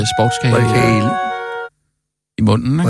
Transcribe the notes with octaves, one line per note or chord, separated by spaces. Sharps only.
F#5
A#4
F#4
C#5
F#5
A#4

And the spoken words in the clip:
uh, sportskage det kan i, i munden.